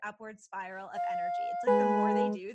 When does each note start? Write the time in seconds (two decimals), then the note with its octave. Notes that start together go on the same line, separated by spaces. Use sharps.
0.95 F5
1.67 G#3 B4 G#5